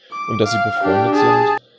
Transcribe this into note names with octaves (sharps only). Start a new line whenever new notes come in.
D6
F5
D4 G4
G#4 A5